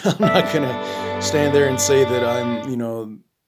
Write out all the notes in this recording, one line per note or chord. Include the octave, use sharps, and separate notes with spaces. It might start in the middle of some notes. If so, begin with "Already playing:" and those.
G2 B3 D4 A4 E5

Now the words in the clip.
I'm not gonna stand there and say that I'm, you know,